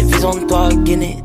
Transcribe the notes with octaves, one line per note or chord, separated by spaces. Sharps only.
G4
F4
D#4
D#4